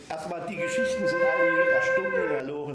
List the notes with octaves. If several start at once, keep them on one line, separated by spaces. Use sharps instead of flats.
C5
A4